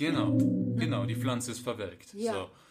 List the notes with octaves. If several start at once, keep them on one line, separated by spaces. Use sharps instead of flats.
C#4 D#4
A#2
C4 D4
F#3
B3
A#2
A#2
A#2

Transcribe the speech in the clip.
Mehr. Genau, genau, die Pflanze ist verwelkt. Ja. So.